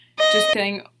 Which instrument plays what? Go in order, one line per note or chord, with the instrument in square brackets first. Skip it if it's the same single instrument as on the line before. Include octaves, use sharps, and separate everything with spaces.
[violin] D#5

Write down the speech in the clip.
just telling